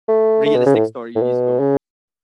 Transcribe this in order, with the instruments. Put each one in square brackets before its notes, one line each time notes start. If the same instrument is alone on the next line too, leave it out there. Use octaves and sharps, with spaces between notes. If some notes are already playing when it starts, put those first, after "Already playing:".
[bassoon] A3
A3
B2
C#3
A2
A2
B2
C#3